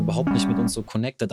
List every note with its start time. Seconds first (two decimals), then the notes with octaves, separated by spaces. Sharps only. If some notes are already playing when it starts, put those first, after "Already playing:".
Already playing: E3
0.27 G3 C#4